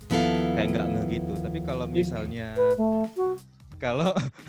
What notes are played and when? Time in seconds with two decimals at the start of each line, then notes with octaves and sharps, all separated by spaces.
0.10 D#2 F3 B3 E4 A4 F5
2.57 B4
2.78 A3
3.17 F#4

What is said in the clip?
Kayak nggak nge gitu. Tapi kalau misalnya kalau